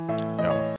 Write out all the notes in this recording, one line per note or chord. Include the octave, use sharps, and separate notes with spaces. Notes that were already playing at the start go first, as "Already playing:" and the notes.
Already playing: E3
A2 E5
E3 D#5
C#5